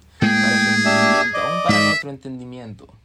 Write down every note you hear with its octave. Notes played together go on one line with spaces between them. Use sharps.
A2 G#3 A#3 G#4 G5
D4 G4 E5
D5 D#5
G#2 G#3 E5